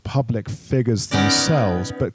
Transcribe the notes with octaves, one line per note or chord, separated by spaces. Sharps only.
B3 C#4 D#4 A#4 D5